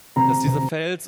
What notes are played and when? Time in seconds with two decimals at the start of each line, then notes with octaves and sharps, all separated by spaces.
0.16 C3 A#5
0.47 C3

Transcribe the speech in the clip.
Dass dieser Fels